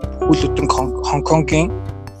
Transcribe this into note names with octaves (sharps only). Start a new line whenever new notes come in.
C2 F#4